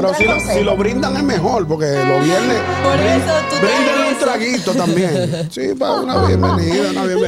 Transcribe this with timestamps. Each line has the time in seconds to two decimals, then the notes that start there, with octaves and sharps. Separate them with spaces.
0.21 A#1 G2 B2 G3 G#3 B3 B6 D7
1.95 F#4
2.28 F#2 C#3 C4 F#4
3.30 A#3 C#5
6.10 F#2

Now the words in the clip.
Pero si lo, si lo brindan es mejor, porque los viernes. Por brin- eso tú Bríndenle traes un traguito también. Sí, para una bienvenida, una bienvenida.